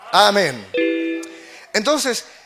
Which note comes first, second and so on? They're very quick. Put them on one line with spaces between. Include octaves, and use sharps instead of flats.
B4 E4 G4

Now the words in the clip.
Amén. Entonces,